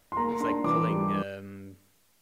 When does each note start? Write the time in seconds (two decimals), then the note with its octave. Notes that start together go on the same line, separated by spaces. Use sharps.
0.12 C6
0.17 A#3 A#5
0.40 D4 C6
0.64 E3 D6
0.89 G3